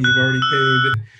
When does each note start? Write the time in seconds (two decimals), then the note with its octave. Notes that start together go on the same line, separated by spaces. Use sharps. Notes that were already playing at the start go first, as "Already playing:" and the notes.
0.04 F#6
0.42 E6